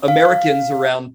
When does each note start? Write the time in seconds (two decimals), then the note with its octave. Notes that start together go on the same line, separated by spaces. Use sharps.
0.08 F5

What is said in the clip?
Americans around